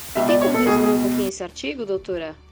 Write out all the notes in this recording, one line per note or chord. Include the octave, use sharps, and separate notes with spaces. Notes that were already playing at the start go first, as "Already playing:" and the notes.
C#2 B2 E5
D5
C#5
A4
C#2 B2 G#4
G#4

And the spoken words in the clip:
E tem como resumir um pouquinho esse artigo, doutora?